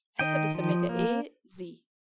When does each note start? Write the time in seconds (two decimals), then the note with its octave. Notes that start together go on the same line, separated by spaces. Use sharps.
0.19 D#3 D#5 G5
0.55 F3
0.89 A#3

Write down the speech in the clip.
هسه سميتها AZ